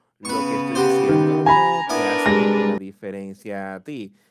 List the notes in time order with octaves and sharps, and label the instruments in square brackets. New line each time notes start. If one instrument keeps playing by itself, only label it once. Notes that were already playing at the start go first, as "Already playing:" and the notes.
[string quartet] C#3 B3 [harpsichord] B4 C#6
[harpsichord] F#4 G4 C5
[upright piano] D#3
[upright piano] G#5 B5 [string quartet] A#5
[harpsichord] B3 E4 D6 [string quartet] D4 A#4 B4
[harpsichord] C2 [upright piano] G#3 A#6